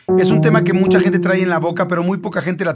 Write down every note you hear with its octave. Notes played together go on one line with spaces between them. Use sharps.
F#3
D#3
F3
F#3
F#3
F3